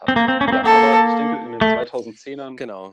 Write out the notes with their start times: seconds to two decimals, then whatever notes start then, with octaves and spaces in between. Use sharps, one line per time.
0.08 C4
0.16 A#3
0.28 C4
0.41 C#4
0.48 A#3
0.53 C4
0.64 A#3 A4
1.61 A3